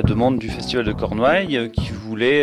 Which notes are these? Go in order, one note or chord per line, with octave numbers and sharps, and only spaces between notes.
A2 G#3 C#4
B1 C#3
F1 D#2
A3
F#2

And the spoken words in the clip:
demande du Festival de Cornouailles euh, qui voulait